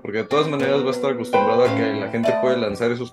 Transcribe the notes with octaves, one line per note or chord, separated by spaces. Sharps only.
C4
F#3 B3
B4 C5 G5
A2 C#4 F5
A3 D5 D#5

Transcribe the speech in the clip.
Porque de todas maneras va a estar acostumbrado a que la gente puede lanzar esos